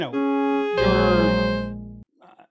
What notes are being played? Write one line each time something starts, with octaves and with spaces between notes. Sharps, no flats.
C#4 G#4
A#1 F#3 G#3 C5